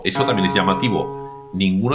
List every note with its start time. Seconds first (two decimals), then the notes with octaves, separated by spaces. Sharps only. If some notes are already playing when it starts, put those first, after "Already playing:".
0.15 C#3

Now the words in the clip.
eso también es llamativo. Ninguno